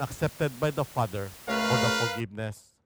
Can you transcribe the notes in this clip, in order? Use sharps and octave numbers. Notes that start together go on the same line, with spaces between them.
C#2 A3 A#4 B4 F5